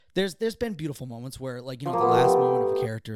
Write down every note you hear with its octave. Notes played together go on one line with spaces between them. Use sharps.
F3
A#3
B3
A3
G4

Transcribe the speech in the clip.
there's there's been beautiful moments where like you know the last moment of a character